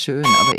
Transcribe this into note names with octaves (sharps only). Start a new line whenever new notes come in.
C#6